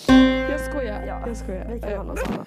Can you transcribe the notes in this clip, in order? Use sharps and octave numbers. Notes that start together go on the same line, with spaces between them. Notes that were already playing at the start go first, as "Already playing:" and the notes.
A1 C4